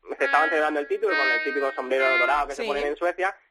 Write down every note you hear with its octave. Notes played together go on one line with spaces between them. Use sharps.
C#4
D#4
F4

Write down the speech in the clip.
se estaban celebrando el título con el típico sombrero dorado que se ponen en Suecia